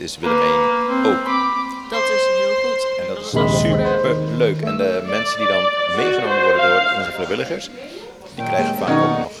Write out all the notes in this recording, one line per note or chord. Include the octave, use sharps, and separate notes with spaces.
A#3 B4
C4
B5 D6
C5 C6
A#1 D#2 C3 G#3 B5
C5
D#3
A3 E6
D5
D5
F#4
C5
F5
A#2 D#3 F#3 G5
G#3 A#3 G4
B2 D#3 C#4 D#4 D5 F#5